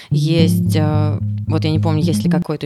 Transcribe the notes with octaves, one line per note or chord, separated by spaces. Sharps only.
D3
G#2 F3
G#2
G#2
G#2
G#2
G#2
G#2 F3
G#3
F3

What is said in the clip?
есть э, вот я не помню, есть ли какой-то